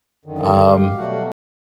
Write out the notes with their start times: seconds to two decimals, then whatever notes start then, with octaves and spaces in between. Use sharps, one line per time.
0.25 F#2 D3 D#3
0.69 G4 F5
0.97 B2 F#3 G3 A3 F#4 F#5